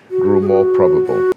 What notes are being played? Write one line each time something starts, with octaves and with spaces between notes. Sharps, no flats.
F#4
G#4
F#4
F#4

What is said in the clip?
grew more probable.